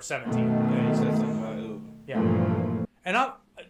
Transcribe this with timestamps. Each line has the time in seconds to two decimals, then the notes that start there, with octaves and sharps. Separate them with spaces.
0.24 F#2 B2 D#3 A3
2.13 G2 A#2 E3 F3 A3 A#3